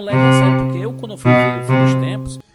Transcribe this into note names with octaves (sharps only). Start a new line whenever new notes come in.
C3
B2
C3